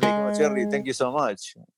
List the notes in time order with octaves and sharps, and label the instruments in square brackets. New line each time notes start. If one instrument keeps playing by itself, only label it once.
[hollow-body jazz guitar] G#3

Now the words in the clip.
Le dijimos, Jerry, thank you so much.